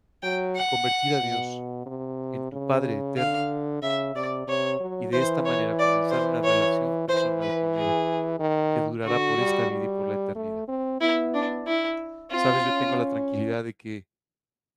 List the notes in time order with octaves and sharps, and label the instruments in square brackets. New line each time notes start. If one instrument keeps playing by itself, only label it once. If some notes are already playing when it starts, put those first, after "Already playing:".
[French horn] F#3 [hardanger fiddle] G5
[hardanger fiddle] F#5
[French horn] B2
C3
C#3
[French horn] D3 [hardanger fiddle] F5
[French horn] C#3 [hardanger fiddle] E5
[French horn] C3 [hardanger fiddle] D5
[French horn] C3 [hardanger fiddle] C#5
[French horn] F#3
[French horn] E3 [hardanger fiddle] C5
[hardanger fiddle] C#5
D5
C5
C#5
[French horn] E3 [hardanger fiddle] C5
[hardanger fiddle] B4
G#4
[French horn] D#3
[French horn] D3 [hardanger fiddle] F#4
[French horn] G3
G3
A3
C4
[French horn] B3 [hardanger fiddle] E4
[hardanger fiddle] D4
E4
[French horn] C4 [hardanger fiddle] F4
[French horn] C#4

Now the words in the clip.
y convertir a Dios en tu Padre eterno y de esta manera comenzar una relación personal con Él que durará por esta vida y por la eternidad. Sabes, yo tengo la tranquilidad de que